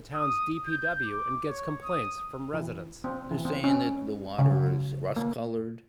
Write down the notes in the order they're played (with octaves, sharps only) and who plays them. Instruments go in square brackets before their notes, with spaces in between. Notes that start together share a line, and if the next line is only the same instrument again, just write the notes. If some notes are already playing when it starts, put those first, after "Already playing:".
[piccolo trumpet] D#6
G6
D6
C#5
D#6
[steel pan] E3
C4
E3
C4
C#4
C#3
F#3
A#3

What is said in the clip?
town's DPW and gets complaints from residents. They're saying that the water is rust colored